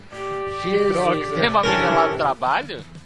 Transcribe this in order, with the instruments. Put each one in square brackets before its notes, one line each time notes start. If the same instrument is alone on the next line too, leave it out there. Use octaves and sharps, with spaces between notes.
[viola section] G4 [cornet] D5
[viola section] E3 D4 G4 [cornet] C#4 [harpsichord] A4 A#4